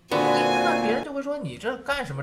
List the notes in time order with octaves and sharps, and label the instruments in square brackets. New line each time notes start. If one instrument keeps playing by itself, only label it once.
[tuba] A#2 [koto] D3 B3 [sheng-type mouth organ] C4 F#4 [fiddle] G#5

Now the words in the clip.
一看别人就会说你这干什么？